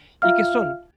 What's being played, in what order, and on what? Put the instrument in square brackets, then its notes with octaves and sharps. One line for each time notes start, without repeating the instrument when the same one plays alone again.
[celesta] F4 E5 F5 F6